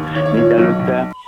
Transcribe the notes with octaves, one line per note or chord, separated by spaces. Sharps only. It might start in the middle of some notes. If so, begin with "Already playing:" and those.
Already playing: D#2
D#3 C#5
C#5
A#2 C#5
B1
B1